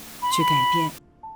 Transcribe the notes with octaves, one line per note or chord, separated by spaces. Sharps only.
B5
C6
B5